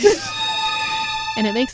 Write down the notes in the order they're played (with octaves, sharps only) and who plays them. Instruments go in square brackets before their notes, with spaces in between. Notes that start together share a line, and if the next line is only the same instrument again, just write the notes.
[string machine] A5 [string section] D#6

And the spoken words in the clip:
beep. And it makes